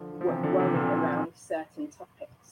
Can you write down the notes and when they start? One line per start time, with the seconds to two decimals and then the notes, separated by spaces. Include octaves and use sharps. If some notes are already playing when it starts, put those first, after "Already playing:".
Already playing: D3 F3
0.21 F3
0.28 C3 E3
0.43 D3 F3
0.59 C3 E3
0.75 A#2 D3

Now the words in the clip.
w- worry around certain topics.